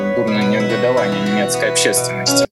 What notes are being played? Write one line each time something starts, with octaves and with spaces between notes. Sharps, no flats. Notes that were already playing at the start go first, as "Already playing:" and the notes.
Already playing: E2 B3 B4 C#5
B2
B4
E4
E3 F#4
E4
E3
F#4
B3
B2
C#4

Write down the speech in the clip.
бурное негодование немецкой общественности.